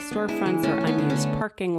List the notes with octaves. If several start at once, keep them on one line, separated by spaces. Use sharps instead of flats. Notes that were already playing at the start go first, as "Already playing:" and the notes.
Already playing: D4
B3
G#3 E4
E3
A3 C#4
A3
B3
D3
C#4
A3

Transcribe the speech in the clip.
storefronts or unused parking